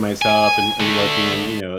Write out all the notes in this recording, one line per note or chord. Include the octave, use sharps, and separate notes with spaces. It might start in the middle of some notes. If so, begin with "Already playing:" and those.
G#5
D3 A3